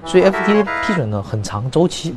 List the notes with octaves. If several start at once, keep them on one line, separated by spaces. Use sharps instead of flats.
E3
E3 F3 B3
E4 F#4 G4 A4 A#4 E5
C#3 C#4 C#5 C6
E4 B4 D#5 F5 A#5